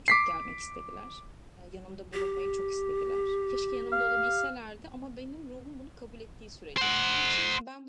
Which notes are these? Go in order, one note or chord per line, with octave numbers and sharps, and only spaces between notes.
D6 B6 C7
G4
F5
C5 F#5